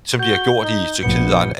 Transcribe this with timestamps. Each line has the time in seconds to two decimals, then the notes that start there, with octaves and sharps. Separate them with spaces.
0.19 F#4 G6 G7
0.62 D#4
1.03 A#1 B3 C#7